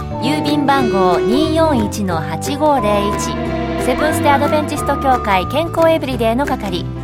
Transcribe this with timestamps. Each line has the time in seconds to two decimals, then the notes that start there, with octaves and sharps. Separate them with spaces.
0.21 D#3
0.68 F#4
1.41 D#4
2.76 A#3 B3 E4 F4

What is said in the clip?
郵便番号241-8501セブンステ・アドベンチスト協会健康エブリデイの係